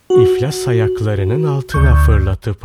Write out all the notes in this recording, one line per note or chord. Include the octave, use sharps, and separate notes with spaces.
F#4
D2 C#6 G6